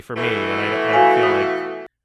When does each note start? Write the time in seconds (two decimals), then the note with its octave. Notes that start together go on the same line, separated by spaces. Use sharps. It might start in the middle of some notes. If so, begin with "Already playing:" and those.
0.16 B2 E3 A3
0.93 F#4 F5 G#5
1.23 D#6